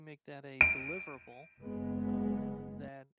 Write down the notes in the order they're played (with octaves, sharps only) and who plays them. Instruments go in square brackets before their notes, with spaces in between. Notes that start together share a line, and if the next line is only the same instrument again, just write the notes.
[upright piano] D7
[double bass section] F#1 G#3 B3